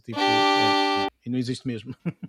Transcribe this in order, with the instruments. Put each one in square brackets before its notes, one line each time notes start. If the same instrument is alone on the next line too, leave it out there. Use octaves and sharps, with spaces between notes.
[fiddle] D4 G4